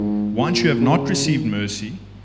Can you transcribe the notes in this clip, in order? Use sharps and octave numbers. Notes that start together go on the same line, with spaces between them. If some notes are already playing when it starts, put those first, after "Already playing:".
Already playing: G#2
A#2
C#3
D#3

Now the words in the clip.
Once you have not received mercy,